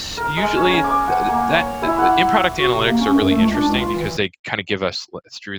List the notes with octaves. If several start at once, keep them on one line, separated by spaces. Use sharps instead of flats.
A#4
G#3
C#4
G#5
D6
F#5
A#3
C#5
E4
F#5
F#4
C3
A#3
C#4
F#2
A3
C#2
D4
C#2
F4
E3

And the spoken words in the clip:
usually that uh, in product analytics are really interesting because they kind of give us through